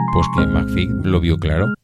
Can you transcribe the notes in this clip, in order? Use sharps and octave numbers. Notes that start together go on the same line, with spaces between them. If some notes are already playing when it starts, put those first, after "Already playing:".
Already playing: C3 F3 G#3 G#5 A#5
C6
C#6
C2 A#2 G#3 C4 F6
F#2 D#3 F#3
G#3 F6